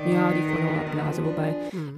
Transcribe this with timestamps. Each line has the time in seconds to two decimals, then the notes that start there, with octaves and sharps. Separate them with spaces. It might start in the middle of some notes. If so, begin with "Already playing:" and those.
Already playing: D#3 D5
0.12 D#4
0.30 B3
0.49 A#4
0.68 F#4
0.87 B3
1.06 F3
1.24 D4
1.43 G#4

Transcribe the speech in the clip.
ja, die Followerblase, wobei mhm.